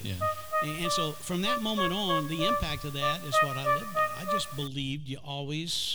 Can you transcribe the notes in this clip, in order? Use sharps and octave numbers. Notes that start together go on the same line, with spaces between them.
D#5
D#5
D5
D5
C#5
C#5
D5
D5
D#5
D5
D#5
D5